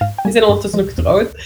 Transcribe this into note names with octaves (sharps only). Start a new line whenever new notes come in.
G#2 F5
G5
G3 A#3 G#5
G2
F3 G#3
E2